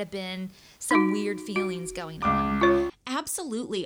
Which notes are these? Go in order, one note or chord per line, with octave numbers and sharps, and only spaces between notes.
D#4 F#4
F#4
C#2 D6
F4 C#5